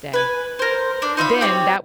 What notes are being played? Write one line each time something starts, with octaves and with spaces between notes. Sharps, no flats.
B4 G#5
A#4 C5
D4
D#4 F4 E5 B5
C4 G4 A#4 C#5